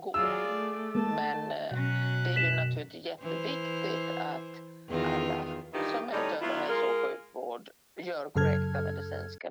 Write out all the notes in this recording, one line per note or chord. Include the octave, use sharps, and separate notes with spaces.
F#3 F4 G#4 D5 E6
A3
G#3 A#3 A5
B2 F#3 C#4 F#6
F#2 B6 E7
E3 C5
E2 D#3 F4
G2 D#3 E3 D#4 F4 G4
A2 D3 G3 C#4 D#4
F#3 B3 E4 F4
G#3 F4 A#4
F#2 C#3 A4 F6 G#6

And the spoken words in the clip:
gå. Men eh, det är ju naturligtvis jätteviktigt att alla som utövar hälso och sjukvård gör korrekta medicinska